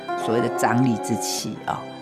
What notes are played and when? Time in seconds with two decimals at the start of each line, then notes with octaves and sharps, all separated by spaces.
0.08 F4
0.20 G#3 F#4
0.39 F4
0.47 C#4
0.55 F#4
0.73 C#4
0.99 C#4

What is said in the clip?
所谓的瘴癘之气啊，